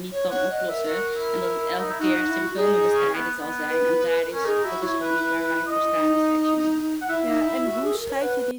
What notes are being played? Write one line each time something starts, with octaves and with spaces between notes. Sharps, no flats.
C#5
C#5 F#5
D#5 F#5
A#4 E5
F#4
E4
D#4
E4
D#4 F#4
D#4
D#4
E4
F#4
D#4 G#4
D#4
C#4
B3
B3
B4
A#4
C#4
D#4 G#4
E4 F#4
E4 C#5
B4
B4
B4
D#5
D#4
F#5
E4 E5
E4
D#4
E4
F#4
G#4
A#4
C#5
B4 F#5